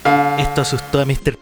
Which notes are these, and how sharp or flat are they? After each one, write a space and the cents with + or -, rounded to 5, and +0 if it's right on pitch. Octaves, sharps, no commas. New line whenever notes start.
D3 -35 F5 +15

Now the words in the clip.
Esto asustó a Mr.